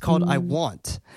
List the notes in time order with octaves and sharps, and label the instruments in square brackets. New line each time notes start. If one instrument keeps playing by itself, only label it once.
[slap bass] F3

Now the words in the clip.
called I want.